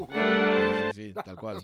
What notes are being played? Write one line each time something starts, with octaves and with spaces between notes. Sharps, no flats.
G3 A3 D4 A#4 D5 F#5
C5 A5